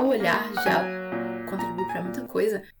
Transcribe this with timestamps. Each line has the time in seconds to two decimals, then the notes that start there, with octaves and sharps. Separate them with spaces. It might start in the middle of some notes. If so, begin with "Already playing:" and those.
Already playing: D#4
0.20 A#3
0.57 F#5
0.66 F#3 G#5
1.12 A#2
1.58 A#2 A#5
1.78 A#5
1.89 G#5
2.05 A#2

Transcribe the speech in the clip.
o olhar já contribui para muita coisa.